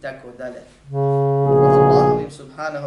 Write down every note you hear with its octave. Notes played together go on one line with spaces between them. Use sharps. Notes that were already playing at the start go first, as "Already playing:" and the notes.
C#3
A#1 B2 G#4